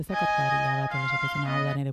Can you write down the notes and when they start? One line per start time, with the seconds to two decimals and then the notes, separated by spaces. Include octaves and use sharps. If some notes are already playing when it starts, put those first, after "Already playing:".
0.11 D#5 G#5
0.90 F5 C6
1.46 B3 D#5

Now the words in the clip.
ez daukat kuadrilla bat, ole esatezuna, hau da nere